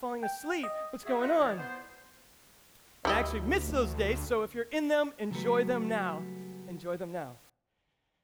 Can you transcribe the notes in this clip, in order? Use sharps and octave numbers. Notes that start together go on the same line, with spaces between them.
G5
D#5
F#4 G#4 E5
F4 A#4 D#5 E5 F#5
G#2 E3 E4 G#4 A#4 D5
B3 C5
D2 G3 E4 D#5
C#3 F#3 G3 A3 B3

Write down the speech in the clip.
falling asleep? What's going on? And I actually miss those days, so if you're in them, enjoy them now. Enjoy them now.